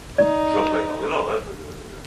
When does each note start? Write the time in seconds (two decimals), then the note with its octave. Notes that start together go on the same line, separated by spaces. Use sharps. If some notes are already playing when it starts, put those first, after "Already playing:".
0.18 D#4 D5